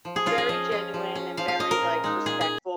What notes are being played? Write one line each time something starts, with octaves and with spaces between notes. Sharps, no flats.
F3
G#4
C#4 F4
G#4
F3 D#5
C#4
F3
C#4
F3 F5
F5
C#4 D#5
A#4
A#2
G#3 D#4
A#2 G#4
G#4